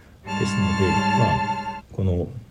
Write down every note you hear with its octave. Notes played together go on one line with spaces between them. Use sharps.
G#2 G3 C#5 A5 C6 F6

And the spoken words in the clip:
ですのでまあこの